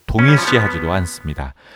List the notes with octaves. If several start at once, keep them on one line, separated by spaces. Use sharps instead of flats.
C#4
G3
F3
B3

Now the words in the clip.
동일시하지도 않습니다.